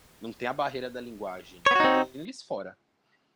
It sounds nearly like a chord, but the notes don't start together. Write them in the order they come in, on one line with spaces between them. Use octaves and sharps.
C#5 B3 F#4 D#4 C4